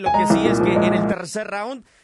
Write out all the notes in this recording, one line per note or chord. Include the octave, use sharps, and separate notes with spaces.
G#5
G#3 A#5
C2
A#2
F3
G#3